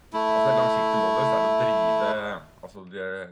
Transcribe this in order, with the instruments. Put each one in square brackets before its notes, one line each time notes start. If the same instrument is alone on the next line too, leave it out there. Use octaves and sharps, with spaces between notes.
[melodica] A3 E4